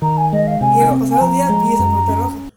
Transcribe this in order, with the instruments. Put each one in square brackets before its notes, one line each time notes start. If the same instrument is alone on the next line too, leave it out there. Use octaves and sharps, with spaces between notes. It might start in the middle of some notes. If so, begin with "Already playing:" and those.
[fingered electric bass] D#3 [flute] A#5
[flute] G#5
[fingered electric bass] G#3 [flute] D#5
[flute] F5
[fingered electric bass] C3 [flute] G#5
[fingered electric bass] C4
[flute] G#5
[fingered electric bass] F3 [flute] A#5
[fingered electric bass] G#3
F#2
C#4